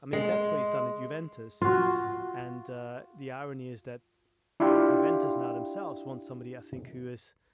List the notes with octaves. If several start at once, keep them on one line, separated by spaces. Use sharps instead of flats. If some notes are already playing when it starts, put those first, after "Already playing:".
G#3
F4 F#4
D4 E4 F4 G4